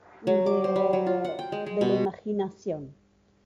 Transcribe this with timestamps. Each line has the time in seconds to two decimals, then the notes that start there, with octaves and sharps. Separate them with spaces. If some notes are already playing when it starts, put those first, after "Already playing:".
0.27 F#3
0.46 D6
0.64 C5
0.76 G3
0.93 F#3
1.07 F4
1.24 F#5
1.39 G5
1.52 G#3
1.66 G#3
1.81 B2